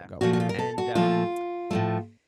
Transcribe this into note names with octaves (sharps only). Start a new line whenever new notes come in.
A#2 F3 A3 F#4
F#4
F4
A#4
A4
F#4
A#2 F3 A3 F4
A2 F3 A3